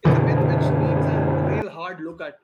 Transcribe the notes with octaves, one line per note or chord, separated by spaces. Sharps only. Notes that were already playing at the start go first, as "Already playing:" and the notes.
F#2 B2 D3 E3